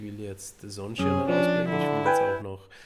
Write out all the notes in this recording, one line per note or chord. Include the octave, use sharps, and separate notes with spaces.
F#2 C#4 G#4
F3 D4
D3 E4
B4 G5 G#5